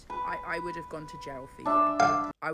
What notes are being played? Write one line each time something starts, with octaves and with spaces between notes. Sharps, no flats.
B4
D4 E5
F5